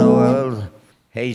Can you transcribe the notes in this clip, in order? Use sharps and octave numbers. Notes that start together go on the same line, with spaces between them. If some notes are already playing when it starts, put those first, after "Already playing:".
Already playing: B1 B2 A3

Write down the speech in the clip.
oiled. He